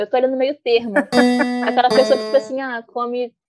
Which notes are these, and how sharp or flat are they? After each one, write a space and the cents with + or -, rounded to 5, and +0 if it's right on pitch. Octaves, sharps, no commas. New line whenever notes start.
B3 -5
A3 -30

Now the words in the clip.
Eu tô ali no meio termo. Aquela pessoa que, tipo assim, ah, come